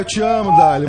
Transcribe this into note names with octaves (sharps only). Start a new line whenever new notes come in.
F5
G#5
G5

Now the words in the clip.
eu te amo, Dália.